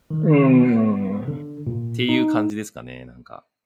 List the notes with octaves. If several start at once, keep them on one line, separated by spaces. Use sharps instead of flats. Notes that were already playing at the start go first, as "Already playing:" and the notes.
D#3
B3
D3
A#2
D#4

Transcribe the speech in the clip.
うん。っていう感じですかね、なんか。